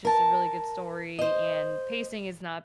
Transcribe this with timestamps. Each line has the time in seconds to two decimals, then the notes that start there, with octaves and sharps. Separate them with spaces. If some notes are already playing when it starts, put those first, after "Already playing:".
0.05 A#4 A5
1.19 C5 D#5